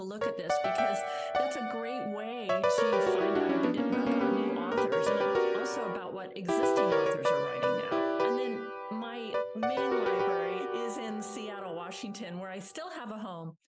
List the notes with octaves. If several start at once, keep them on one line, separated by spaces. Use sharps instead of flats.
A#4 C#5
D5 F#5
E5 G5
E5 G5
D5 F#5
C#5 E5
B4 D5
A#4 C#5
G4 B4
F#4 A#4
E4 G4
D4 F#4
C#4 E4
B3 D4
A#3 C#4
B3
A#3 C#4
G4 B4
A#4
G4 B4
A#4 C#5
B4 D5
G4 B4
F#4 A#4
E4 G4
G4 B4
B4 D5
A#4 C#5
A#4 C#5
B4 D5
B4 D5
E4 G4
G4 B4
B4 D5
D5 F#5
G4 B4
F#4 A#4
G4 B4
G4 B4